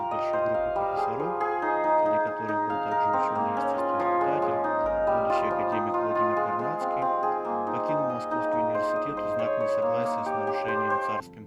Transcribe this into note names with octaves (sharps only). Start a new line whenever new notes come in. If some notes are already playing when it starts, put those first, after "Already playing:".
Already playing: F4 G4 A#4
D#5
C5
F5
G3
G#4
F3
G#4
D#4
D#4
D#4
D#4
D#4
F5
A#4
C4
A#3
C#4
F4
F3
G#3
G#3
D#4
A#4
G3
F4
F3
D#4
F4
F4
G#3
G#3
C4
C4
G#4
A#3
D#4
D#4
D#5
D#4
D#4
C5
D#5
C5
C#5
C#5
A#3
A#3
G4
G4
C5
C5